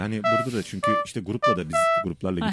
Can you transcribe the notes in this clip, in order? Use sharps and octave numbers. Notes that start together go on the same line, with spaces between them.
E5
D5
D5
E5